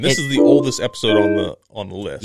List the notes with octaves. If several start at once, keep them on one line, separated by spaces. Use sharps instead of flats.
B6
D4 E4 F4 A4 B4 D5
C6
D#4 E4 G#4 D#5 G6 D7